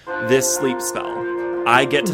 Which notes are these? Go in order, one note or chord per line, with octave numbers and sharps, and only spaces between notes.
F3 D4 F4 C5
A#3 F4
A#3 F4 C5
C5
D5
A#3 F4 F5
F5
D5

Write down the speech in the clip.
this sleep spell, I get mm-hmm.